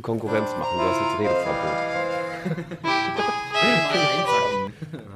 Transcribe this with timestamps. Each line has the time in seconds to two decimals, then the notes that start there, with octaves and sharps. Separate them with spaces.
0.25 G3 D4 C5
0.62 A#5
0.78 E4 F4
1.23 F2 C5 D#5 F5
1.45 E3 G3
1.94 C5
2.84 E4 G4
3.16 G#4
3.52 G#4 E5
3.91 G4 D5
4.26 B4